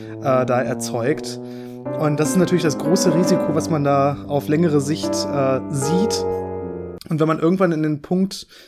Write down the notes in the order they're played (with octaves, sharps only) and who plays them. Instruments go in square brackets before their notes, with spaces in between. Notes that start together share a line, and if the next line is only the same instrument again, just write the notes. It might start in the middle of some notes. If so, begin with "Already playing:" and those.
Already playing: [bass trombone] A2
A#2
B2
[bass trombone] C3 [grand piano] C4 D4
[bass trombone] B2 [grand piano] C4
[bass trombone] G#2 [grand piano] C4
[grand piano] B3 C#4
C4 D4
C4 D4
[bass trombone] G2
G2
[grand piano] D4 E4
[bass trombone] F#2 [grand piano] G#4 A#4
[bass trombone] F2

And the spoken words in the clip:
äh, da erzeugt. Und das ist natürlich das große Risiko, was man da auf längere Sicht äh, sieht. Und wenn man irgendwann in den Punkt